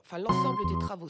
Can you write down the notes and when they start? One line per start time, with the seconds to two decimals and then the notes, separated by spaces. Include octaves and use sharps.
0.29 C3 F#3 C6
0.64 E2